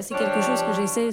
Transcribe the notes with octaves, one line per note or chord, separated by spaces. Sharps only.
F3 G3 D4 G4 C#5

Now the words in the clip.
c'est quelque chose que j'essaie